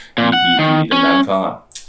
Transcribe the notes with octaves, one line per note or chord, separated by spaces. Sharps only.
A#2
F#5
D#3
C#4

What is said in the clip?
你你你的南方啊，